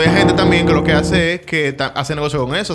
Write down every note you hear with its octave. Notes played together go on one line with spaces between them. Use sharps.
A#1 E2 D#3 F3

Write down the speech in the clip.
Hay gente también que lo que hace es que hace negocio con eso.